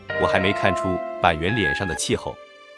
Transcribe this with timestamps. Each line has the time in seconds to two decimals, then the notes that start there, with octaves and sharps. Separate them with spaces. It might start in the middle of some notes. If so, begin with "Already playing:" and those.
0.10 D3 A#4 D#5
0.38 F4 E5
1.49 G#5